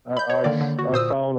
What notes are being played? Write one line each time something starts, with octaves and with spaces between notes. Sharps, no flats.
B5 G6
C#5
D3 D#3 A#3 D5
D3
F#4
A#2 C5 D#6 E6